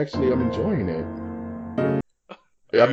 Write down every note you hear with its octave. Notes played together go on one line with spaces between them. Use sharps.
F#1 F2 D#3 C5
A#4
C5
C#3 F#3 A3 C#4 D#5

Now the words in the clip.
actually I'm enjoying it. I'm-